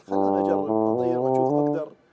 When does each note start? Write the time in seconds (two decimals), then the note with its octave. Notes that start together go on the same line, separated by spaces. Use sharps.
0.10 G2
0.67 A2
0.95 B2
1.22 C3
1.50 D3